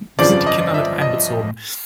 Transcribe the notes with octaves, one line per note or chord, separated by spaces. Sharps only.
G1 F2 C#3 F3 D5
D#5
E5
D#5